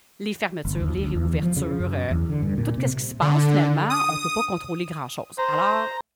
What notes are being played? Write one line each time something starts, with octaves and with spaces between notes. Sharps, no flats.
G1
D#2
D2
E2
F3
C#3
F#2
E2
D3
G2
A#2
C3
D3
D#6
C5 A#5